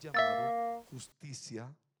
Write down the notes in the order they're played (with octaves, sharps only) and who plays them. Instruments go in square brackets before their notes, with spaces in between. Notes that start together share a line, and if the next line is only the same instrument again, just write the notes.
[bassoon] A#3 [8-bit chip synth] E5 E6 A6